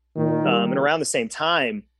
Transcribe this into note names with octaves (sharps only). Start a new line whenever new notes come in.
A#2 D#3
G3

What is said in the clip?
um, and around the same time,